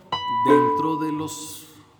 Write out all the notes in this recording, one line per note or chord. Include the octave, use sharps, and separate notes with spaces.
B5
D4 A4